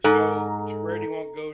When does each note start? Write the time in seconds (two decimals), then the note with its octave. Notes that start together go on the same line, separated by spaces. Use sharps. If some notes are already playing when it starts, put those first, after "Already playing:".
0.04 G#2 A4 A#5